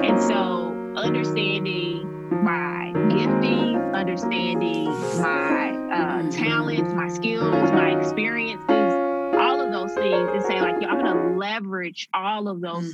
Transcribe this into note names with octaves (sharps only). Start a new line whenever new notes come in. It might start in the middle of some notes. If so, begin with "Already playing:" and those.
Already playing: C4 C#4 D#4 F4
F#3 A#3
D#3 F#3
F3
D#3 F#3
F#3 A#3
G#3 C4
F4
C4 D#4
C#4 F4
F#3 A#3
F#3 A#3
F4 G#4
F#4 A#4
G#4 C5
F4 G#4
C#4 F4
C4 D#4
F3
D#3
D#3
F3
D#3 F#3
C#4 F4
C#4 F4
D#4 F#4
C#4 F4
F4 G#4
G#4 C5
A#4 C#5
G#4 C5
F#4 A#4
F4 G#4
F4 G#4
C#4 F4
D#4 F#4
F4 G#4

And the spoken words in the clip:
And so understanding my gifting, understanding my uh, Mhm. talents, my skills, my experiences, all of those things, and saying like, yeah, I'm going to leverage all of those